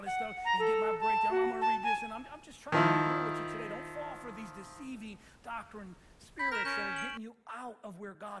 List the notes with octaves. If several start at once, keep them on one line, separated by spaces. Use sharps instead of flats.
F#5
A#5
A4
A5
F#4
A5
G#5
D#3 F3 E4
B5 G6
A#4 B6 E7
C#4 G6 D7
D7 F#7